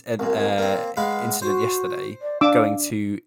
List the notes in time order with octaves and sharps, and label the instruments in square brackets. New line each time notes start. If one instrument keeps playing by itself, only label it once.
[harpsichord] C2 A#2
A#3 C4
[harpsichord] G#3 B4 F5 [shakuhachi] F#5
[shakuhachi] F#4 [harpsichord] C5
[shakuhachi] D5
[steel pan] D4 D6 E6 [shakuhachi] F5